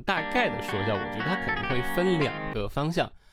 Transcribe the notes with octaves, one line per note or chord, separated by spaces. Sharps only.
G3 A#3 D4
G3 A#3 D4 F#4
F#4
F#3 A#3 C#4 F#4
A4
G#4
G4
F#3 A#3 C#4 F#4
D#3 G#3 C4 F4